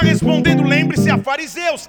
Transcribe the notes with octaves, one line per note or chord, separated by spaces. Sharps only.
A#2 F3 G#3
E3 G#3 A3 B3
D3 F3 G3 C4
A2 D3 G3 A#3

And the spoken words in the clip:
respondendo, lembre-se, a fariseus,